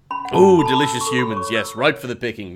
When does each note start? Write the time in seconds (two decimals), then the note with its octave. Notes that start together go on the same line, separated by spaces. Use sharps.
0.11 C#4 B5
0.25 F#5
0.34 C#4 A5
0.58 A4 B5
0.66 A5
0.73 B5
0.82 C#4 E6
1.01 C#6
1.07 A4
1.19 B5
1.31 C#5
1.37 C#6
1.55 E4 E6
1.78 C#5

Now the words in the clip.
Oh, delicious humans. Yes, ripe for the picking.